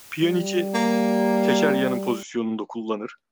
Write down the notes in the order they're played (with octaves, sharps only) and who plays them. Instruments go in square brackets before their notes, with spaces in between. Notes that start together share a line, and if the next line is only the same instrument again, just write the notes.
[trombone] G3
[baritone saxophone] A#3